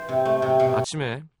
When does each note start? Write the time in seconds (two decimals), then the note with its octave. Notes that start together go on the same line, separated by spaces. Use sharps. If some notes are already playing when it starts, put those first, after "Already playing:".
Already playing: E3 C5
0.09 C3
0.25 A3
0.42 C3
0.60 B2